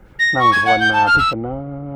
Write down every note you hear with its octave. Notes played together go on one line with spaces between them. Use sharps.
A#6
C#6
G#6
F#5
G6
A5
F6
E6